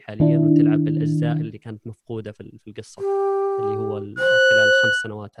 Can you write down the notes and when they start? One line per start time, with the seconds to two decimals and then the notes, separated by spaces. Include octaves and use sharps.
0.20 D#3 D4 E4
2.99 G4
4.19 C5 F#6